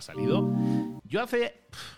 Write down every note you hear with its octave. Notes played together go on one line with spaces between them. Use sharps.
C3 G3 A#3 D#4 G4
C4 D#4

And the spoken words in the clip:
salido. Yo hace